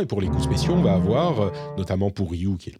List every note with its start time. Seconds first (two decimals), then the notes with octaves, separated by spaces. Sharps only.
0.22 D2 C3
0.59 D3 F3
0.96 D#3
1.34 D3